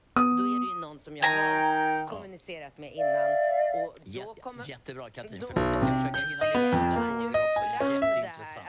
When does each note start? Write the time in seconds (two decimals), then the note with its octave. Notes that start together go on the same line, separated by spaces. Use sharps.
0.16 B3 D#6
1.22 D#3 G5 G#5 A#5
2.98 D5 E5 F5
5.56 B1
5.82 C3
6.14 G6
6.41 D#5
6.55 B3
6.72 F2
6.96 A#3
7.34 D#5
7.56 G#5
7.80 C#4
8.02 E5